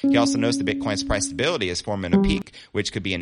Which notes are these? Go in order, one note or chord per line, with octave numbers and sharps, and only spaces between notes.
C#4
G3